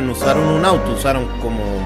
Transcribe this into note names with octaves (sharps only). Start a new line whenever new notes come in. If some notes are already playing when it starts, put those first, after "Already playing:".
G2 G#3 C#5 D#6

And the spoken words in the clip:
no usaron un auto, usaron como